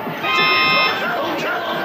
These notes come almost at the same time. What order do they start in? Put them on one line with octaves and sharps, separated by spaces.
D#6 C6 E6 A6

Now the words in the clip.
Get your hands off.